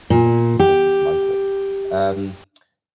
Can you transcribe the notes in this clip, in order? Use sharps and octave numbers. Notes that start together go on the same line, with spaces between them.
A#2
G4